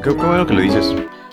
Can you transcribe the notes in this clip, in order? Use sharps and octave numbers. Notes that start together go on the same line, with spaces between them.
D#3
A5 E6
C2 G2
C#4 E4 G#4 C#5 D5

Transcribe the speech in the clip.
Qué, qué bueno que lo dices.